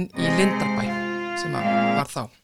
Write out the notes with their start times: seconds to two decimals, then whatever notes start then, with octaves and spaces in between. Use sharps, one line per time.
0.16 C3 G#3 C4 D#5
0.51 C5
0.86 F4
1.57 A#2 G#3 C4 F5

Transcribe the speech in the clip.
í Lindarbæ sem að var þá.